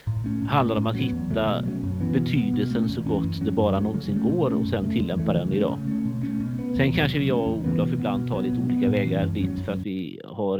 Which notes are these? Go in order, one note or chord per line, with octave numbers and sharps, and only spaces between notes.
A2
A3 C#4
A2
A3 C#4
A2
F#3 B3
E2
C#3 F#3 A3
B2
F#3 A3 C#4
F#2
E3 B3
B2
B3
B2
A3 C#4
E2
E3 C#4
F#2
F#3 C#4
F#2
F#3 A3
C#3
A3 C#4
B2
A3 C#4
F#2
C#3 A3
E2
E3 A3
C#3
A3 C#4
C#3
A3 C#4
B2
A3 C#4
B2
B3
E2
B2 F#3
C#3
A3 C#4
E2
C#3 E3 B3
B2
B3
B2
F#3 B3
B2
B3
A2
E3 C#4
F#2
F#3 A3 C#4
F#2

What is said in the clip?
handlar om att hitta betydelsen så gott det bara någonsin går och sen tillämpa den idag. Sen kanske jag och Olof ibland tar lite olika vägar dit för att vi har